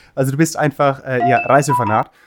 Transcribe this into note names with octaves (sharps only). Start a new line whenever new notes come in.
F5
E7
B5
A#5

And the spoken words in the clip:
Also du bist einfach äh, ja, Reisefanat.